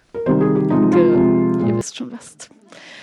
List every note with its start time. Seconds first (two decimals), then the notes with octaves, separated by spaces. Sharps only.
0.14 A#4
0.26 C3 D#3 G3 C5
0.41 G#4
0.55 G4
0.70 C3 F3 G#3 D#4
0.93 F4
1.14 C3 F3 G#3
1.59 A#2 G#3